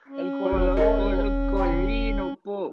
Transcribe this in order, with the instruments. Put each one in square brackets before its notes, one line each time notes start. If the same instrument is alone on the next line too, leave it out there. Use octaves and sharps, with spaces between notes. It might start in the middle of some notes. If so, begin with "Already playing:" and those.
[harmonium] C#4
[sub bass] E1
[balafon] A#4 D#5
D3 G5 B5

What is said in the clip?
El Colo, -Colo, po.